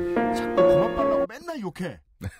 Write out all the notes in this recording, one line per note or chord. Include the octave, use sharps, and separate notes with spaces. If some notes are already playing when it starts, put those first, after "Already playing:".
Already playing: F3
A#3
F3 C#5
C#4